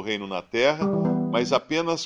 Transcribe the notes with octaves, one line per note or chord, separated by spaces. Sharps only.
G3
E3
B3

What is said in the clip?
reino na terra, mas apenas